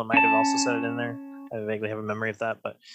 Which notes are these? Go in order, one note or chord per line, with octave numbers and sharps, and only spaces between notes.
C#4 A5